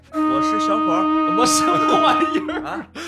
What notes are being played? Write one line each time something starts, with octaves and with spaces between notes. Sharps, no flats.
D#4 D#5